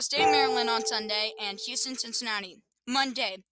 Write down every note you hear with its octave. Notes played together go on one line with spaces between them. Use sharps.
G4 A4 B4 G5 G#5